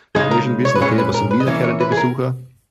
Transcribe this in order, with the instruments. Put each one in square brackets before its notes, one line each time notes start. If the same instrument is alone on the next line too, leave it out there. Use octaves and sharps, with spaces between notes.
[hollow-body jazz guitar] C#3 G#3 D#4 G#4
A#4
C#5
B4
A#2 G#3 C#4 C#5
B4
A#4
B4
D#5
E3 A#3 C#4 C#5
C#5
B4
G#4
A#4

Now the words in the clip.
Wenn wir eh schon wissen, okay, was sind wiederkehrende Besucher?